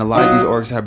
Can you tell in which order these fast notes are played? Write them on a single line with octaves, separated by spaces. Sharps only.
D#4 F#3 F4